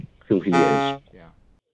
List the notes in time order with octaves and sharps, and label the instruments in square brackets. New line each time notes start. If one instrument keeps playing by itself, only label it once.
[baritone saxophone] C#3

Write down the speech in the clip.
who he is. Yeah.